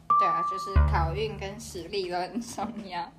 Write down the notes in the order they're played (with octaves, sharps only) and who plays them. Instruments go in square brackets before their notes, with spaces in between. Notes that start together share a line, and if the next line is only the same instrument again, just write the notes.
[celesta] D6
[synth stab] D2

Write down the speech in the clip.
对啊，就是考运跟实力都很重要。